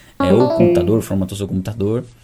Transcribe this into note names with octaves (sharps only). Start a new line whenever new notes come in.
C#4
G3
D4
E4
F3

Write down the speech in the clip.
é, ou o computador formatou o seu computador